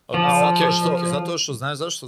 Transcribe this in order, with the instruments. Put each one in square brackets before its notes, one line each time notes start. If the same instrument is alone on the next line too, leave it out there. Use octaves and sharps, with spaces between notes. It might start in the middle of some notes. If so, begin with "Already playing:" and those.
[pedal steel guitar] F3